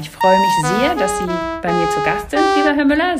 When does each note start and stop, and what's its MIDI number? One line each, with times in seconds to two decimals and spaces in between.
0.21 0.62 82
0.63 0.91 59
0.97 1.27 68
1.27 1.60 64
1.67 2.21 68
2.36 2.69 67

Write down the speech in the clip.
Ich freue mich sehr, dass Sie bei mir zu Gast sind, lieber Herr Müller.